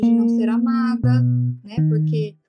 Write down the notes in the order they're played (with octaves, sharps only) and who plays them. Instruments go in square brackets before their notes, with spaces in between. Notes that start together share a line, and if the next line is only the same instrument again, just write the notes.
[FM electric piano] A#3
B2
D#3